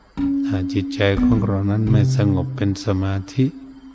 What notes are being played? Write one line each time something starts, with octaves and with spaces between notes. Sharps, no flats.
C#4
B3
G3
C3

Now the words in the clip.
ถ้าจิตใจของเรานั้นไม่สงบเป็นสมาธิ